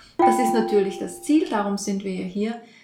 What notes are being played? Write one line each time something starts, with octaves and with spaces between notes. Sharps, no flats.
F4 G5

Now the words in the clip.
Das ist natürlich das Ziel, darum sind wir ja hier.